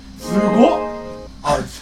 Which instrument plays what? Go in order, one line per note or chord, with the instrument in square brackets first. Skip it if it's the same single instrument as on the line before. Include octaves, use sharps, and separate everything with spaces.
[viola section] A#3 D#4 G#4 C5 D#5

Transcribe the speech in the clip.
すごっあ、